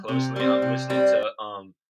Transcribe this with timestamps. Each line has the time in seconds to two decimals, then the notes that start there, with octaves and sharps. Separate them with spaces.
0.08 C3
0.36 G3 C4
0.62 C3
0.90 G3 C4